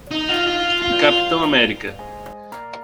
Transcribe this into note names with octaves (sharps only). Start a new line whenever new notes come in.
D#4
F4
F4
F4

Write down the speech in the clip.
de Capitão América.